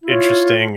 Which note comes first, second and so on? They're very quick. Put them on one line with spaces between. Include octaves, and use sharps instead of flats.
E4 F4 C#5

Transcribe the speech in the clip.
interesting,